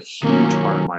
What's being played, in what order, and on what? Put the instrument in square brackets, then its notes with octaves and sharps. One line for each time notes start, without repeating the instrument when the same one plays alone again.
[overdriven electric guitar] D#3 F#3 [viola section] A#3 C#4 F#4